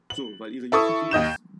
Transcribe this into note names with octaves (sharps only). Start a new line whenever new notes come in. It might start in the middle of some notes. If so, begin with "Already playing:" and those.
F#7
E4 A4 C#6 D#6
D#2 D#5 G6 E7